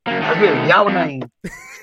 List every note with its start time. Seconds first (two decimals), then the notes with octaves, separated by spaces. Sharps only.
0.08 F#2 A#3
0.22 D#3 A3
0.88 F2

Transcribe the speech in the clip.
Estás vergueado, Nain.